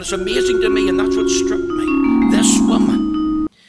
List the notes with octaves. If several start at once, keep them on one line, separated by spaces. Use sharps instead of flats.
F4
F#4
F#4
F4
C#4
F4
F4
D#4
C#4
A#3
G#3
C4
F4
D#4
D#4